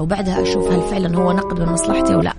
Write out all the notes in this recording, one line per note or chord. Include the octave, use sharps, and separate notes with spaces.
G5
F#2
G#3
G3
E4
C4